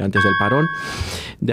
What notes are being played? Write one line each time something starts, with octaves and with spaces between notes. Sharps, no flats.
C#6 G6 G#6